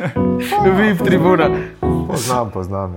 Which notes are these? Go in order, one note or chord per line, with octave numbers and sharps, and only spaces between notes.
F#1 F#2 C#3 F#3 B3
C#2 B2 F#3
G#1 G#2 E3 B3
C#4
D#4
A1 A2 E3 F#4
E2 C#3 E3 F#4